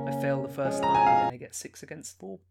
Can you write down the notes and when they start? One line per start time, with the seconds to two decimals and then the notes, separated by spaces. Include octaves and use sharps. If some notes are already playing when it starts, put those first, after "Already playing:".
Already playing: C#3 A#3 C#4 A#4
0.64 F3 G#3 C#4 G#4
0.83 A#5
0.95 G#5
1.06 F5